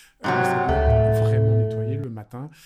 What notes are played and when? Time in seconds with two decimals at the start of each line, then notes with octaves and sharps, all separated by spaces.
0.24 G#2 C3 F#3
0.69 D2 A3
0.87 A2